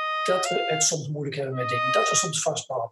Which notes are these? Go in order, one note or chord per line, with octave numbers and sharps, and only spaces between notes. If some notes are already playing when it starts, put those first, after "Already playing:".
Already playing: D#5
F5
D#5